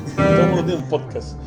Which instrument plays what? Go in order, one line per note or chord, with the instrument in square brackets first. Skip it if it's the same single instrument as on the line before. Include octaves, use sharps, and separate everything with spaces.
[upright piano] F#1 E2 C3 D#3 [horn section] G3